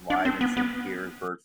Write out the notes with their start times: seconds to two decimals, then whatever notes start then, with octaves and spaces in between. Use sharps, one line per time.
0.10 D4
0.25 C4
0.41 B3
0.57 B3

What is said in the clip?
live in St. Petersburg,